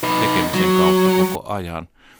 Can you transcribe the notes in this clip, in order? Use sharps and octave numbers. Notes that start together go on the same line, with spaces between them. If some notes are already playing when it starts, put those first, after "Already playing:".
D#4 B4
F#3